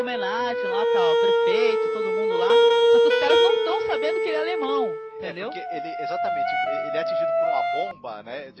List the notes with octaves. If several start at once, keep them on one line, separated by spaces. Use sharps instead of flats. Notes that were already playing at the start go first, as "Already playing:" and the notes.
Already playing: B4
A#4
A4
A#4
A#4
A#4
B4
A#4
A4
A4
A4
F#5
F5
F5
F#5
E5
F5